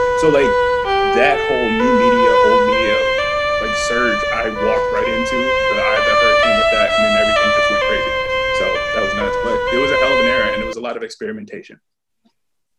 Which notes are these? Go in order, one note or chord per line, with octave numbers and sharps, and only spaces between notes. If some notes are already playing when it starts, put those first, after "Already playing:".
Already playing: B4
B4
G4
A4
B4
C5
D5
D5
B4
C5
D5
E5
E5
D5
C5
C5
D5
B4
C5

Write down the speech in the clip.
So like that whole new media, old media, like surge, I walked right into the eye of the hurricane with that, and then everything just went crazy. So that was nuts. But it was a hell of an era, and it was a lot of experimentation.